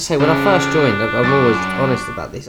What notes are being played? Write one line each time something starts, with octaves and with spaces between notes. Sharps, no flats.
C#3 D4 A4 C5
F#2 C#6 D6 A6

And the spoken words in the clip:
say, when I first joined, I'm I'm always honest about this.